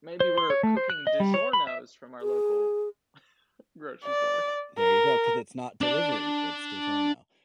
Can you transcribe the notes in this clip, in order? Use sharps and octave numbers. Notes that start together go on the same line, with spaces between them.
C5
C6
C#5
A3
C5
F#6
D#5
G3
C#5
B5
E5
G#4
D5
A#4
D4 D5